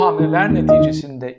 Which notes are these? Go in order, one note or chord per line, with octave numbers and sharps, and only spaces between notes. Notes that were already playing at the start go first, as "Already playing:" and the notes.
Already playing: G#4
D#3
D#2
D#5
D#3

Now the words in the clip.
hamleler neticesinde